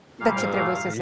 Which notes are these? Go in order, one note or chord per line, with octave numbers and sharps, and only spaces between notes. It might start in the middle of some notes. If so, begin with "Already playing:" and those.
A#2 G3 F5
A#2 A3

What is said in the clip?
De ce trebuie să e se